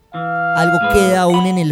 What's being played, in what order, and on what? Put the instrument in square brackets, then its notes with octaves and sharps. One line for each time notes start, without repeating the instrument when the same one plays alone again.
[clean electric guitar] E3 [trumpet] F5
[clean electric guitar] A2 G#3 B4
F#5 B5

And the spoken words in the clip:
algo queda aún en el